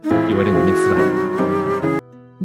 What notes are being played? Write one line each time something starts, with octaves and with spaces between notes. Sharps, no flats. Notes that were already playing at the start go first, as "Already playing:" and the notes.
D#4
A2 E3 G#3 C4 E4 F4
F#4
A2 E3 G#3 C4 F4
F#2 D#3 G3 C4 D#4
F#2 D#3 G3 C4 D#4 G4
C#3 E3 G#4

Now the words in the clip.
言われるの見づらい。うん。